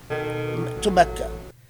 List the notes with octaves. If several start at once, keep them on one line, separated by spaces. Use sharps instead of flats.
B2 D#3 A4
A1 F#3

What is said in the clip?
to Mecca.